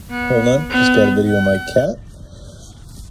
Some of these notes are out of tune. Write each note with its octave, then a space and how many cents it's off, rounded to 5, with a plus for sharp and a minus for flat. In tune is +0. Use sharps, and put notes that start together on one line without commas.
B3 -20
B3 +35
F#5 +35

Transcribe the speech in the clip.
hold on. Just got a video of my cat.